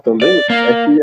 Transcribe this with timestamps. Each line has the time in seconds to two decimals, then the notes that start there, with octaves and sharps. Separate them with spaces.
0.22 D5
0.50 A#3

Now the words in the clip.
também, é que